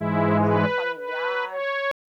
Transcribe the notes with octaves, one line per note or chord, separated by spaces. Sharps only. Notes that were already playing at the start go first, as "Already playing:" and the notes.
Already playing: G#2 E3 G#3 E4
B4
B4
C#5